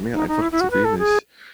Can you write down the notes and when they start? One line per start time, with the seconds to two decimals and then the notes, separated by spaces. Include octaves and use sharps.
0.14 D#4
0.28 D#4
0.41 E4
0.52 E4
0.60 F#4
0.71 B4
0.84 A4
0.98 G#4